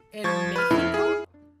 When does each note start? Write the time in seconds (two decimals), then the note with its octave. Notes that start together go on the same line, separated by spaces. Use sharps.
0.24 F3 C#6 G#6
0.56 B4 F6
0.71 F2 E4
0.94 G#4